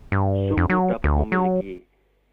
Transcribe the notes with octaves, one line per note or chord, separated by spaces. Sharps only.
G2
F2
F#3
D2
F#3